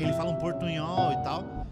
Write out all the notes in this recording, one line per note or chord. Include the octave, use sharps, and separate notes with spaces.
C3 E5
C#4
C2 F#5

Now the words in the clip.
ele fala um portunhol e tal.